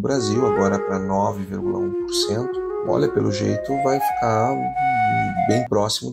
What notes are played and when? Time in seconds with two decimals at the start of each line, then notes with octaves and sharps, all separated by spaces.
0.14 F#4
0.35 G#4
0.56 A#4
0.77 G#4
1.60 F4
1.76 F4
1.92 F4
2.08 F4
2.23 G#4
2.34 F4
2.39 F#4
2.55 F#4
2.70 G#4
2.86 F4
3.07 F#4
3.27 C5
3.49 D#5
3.63 D#5
3.69 F5
3.90 F#5
3.99 G#5
4.08 F#5
4.74 F#5
5.37 F5
5.48 D#5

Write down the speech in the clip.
Brasil, agora para 9,1%. Olha, pelo jeito vai ficar bem próximo